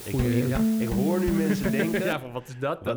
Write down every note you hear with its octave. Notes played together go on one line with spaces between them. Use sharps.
B3
A3
G3
G3
A3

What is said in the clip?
Goeie, ik, ja. ik, hoor nu mensen denken... ja, wat is dat dan?